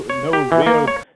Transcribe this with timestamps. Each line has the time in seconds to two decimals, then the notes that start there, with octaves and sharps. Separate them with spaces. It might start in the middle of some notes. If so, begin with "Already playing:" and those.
0.10 C#5
0.33 G4
0.52 E3
0.66 A#3
0.88 C#5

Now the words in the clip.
no real